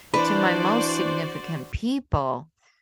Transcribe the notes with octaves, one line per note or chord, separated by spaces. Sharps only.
E3 D4 F#4 B4 C5 D5